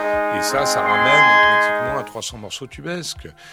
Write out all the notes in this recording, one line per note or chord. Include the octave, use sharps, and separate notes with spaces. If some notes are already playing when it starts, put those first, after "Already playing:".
Already playing: G#3 D#4
G#3 C4 D#4
G#5 C6
G#3 D#4